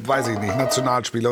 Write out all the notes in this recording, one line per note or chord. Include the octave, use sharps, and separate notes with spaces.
A#3 C#4 D#5
B3
A#3
F#5
A#3 E5
B3
D#5
B3 D#4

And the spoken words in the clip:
weiß ich nicht, Nationalspieler